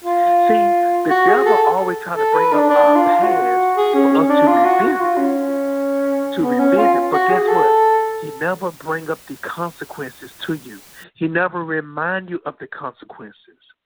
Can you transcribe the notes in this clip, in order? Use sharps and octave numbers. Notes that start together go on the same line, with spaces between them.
F4
F#4
G#4
A4
A4
B4
D4
D4
F4
F#4
G#4
C#4
C#4
D4
F4
F#4
F#4
F4
C#4
B3
C#4
F4
F#4
G#4
A4